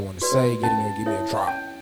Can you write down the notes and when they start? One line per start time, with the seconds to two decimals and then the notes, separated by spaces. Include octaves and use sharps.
0.22 F#4 B4 D5
0.63 C#4 A5
1.06 E4 A4 C#5 E5
1.47 C#4 G5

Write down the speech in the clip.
want to say. Get in there, give me a drop.